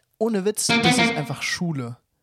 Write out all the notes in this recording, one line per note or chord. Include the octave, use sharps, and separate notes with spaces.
A#3
B3
A#3